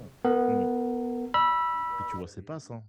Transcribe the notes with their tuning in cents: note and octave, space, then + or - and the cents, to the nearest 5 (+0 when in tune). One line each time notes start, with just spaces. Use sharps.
B3 +0 A#4 -30
D5 +35 B5 -20 E6 +10